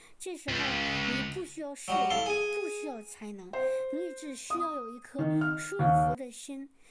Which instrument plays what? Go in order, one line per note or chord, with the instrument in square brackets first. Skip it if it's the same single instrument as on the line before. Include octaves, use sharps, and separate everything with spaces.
[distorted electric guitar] C#2
[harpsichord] F#3 G3 F#4
E4 A4 F5 C6
G#4 G#5
[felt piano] C5
D#6
D#3
F6
D#2